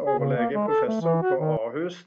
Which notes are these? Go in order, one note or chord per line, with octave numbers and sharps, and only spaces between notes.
G#4
C#3
A#3
G#3
A4
A3
E3
F#4
D#3